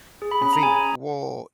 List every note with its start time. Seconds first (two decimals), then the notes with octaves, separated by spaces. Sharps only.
0.22 G#4
0.31 B5
0.42 C#4 B5
0.53 A#5
0.63 G#4 G#5